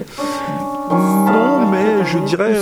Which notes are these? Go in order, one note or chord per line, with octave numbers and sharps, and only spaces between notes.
C#4 D4
D#3 C#4 G#5
D#5 F5 A5 B5